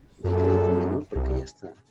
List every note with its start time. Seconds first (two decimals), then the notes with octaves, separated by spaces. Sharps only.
0.24 F#2 A#2 G#4 A4
1.16 C2 G3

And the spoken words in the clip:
del crédito menor porque ya está